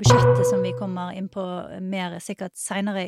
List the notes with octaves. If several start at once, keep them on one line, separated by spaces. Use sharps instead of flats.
B2 B4